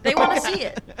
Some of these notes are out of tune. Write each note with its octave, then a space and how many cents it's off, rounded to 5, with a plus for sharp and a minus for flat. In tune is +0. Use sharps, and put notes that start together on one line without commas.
D4 +40 G5 +0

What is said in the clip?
They want to see it.